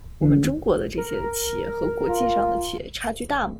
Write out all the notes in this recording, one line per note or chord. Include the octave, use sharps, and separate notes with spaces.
A#4
F4